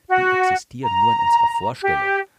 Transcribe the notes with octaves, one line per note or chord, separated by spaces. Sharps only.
F#4
A#5
G4